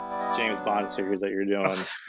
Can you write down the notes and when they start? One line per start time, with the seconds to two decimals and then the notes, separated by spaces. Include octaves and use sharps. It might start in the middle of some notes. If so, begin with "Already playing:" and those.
Already playing: G3 B3 E4
0.11 D5
0.20 D#5
0.29 D5
0.39 D#5
0.46 F#3 B3 D4 D5
0.81 D5
0.93 D#5